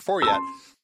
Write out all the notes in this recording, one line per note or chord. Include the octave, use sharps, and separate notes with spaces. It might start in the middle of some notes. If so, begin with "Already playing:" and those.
E6
A5
C6